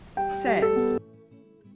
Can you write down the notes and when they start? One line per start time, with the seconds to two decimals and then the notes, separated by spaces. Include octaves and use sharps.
0.17 G3 G5
0.47 G3
0.62 A4
0.76 B3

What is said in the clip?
says,